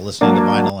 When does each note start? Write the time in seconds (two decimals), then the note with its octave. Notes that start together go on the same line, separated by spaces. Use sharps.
0.21 F#3 A#3 D4
0.53 F#3